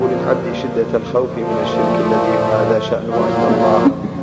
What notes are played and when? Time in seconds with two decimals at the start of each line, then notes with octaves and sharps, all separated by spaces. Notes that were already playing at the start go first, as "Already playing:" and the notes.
Already playing: A#2 F3 A#3
1.28 A#2 F3 A3
1.46 A3
3.09 A#2 F#3 A#3
3.17 A3
3.26 A#3
3.49 A3
3.55 A#3